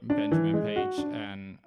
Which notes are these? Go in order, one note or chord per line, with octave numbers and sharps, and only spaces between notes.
D4
E3
G#3
F#4
D4